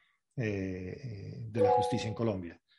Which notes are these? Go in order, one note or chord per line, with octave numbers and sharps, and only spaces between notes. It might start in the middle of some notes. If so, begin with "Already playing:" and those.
B4 C5 F#5 G#5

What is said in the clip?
eh, de la justicia en Colombia